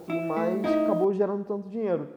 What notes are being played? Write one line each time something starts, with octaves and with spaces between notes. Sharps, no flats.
E4
A3
D#4 E4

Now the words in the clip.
tudo mais, acabou gerando tanto dinheiro.